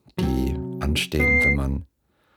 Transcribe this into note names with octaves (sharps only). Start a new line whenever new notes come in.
C3 F#3
B3 C7